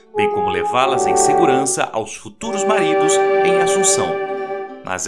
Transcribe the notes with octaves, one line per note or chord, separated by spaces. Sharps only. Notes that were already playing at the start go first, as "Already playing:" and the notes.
G#4
A2 D3 F#4 G4
G4 D5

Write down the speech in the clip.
bem como levá-las em segurança aos futuros maridos em Assunção. Mas